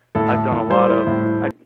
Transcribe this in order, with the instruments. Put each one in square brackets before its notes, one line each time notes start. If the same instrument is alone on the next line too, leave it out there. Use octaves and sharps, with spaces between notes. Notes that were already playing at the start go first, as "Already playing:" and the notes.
[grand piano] A2 A4
A2
A2
G3 C5
E4
A2
E4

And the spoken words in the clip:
I've done a lot of, I,